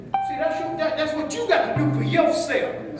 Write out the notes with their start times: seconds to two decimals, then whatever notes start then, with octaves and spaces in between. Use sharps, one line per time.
0.14 G5
1.76 C3